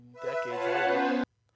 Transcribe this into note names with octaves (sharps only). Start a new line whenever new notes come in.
B4 E5
F4 B4 C#5 F5 F#5 A5
B3 C#4 B4 C5